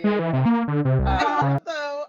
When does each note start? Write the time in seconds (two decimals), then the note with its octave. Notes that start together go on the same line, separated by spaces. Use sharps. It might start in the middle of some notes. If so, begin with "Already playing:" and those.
0.04 G#3
0.19 E3
0.33 C3
0.46 A#3
0.68 D3
0.85 C3
0.99 C2
1.21 D4
1.42 C#3